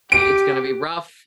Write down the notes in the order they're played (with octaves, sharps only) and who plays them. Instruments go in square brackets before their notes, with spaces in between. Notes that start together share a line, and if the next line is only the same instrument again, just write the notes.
[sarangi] G4 [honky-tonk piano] D7